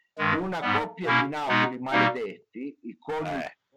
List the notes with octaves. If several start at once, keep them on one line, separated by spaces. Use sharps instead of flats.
G2 D#3 G#3
G#2 G3 B3
B2 A#3 C#4 E4
B2 G#3 B3 D#4
B2 G3 A#3 D#4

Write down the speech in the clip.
una coppia di Napoli maledetti, i coni eh.